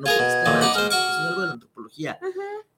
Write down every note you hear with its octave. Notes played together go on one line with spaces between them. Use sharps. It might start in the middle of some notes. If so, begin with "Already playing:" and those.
F4 G#4 A#4 G#6
B2
B1 A#2 D#3
D#4 F#5 B5 D6
G#3 C5 F6
F#4 C#6 D6 F6